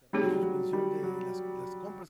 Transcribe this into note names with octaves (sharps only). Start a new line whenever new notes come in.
G3 A3 C4 D#4 G#4 C#5
F#3
G3
F#3
G3
F#3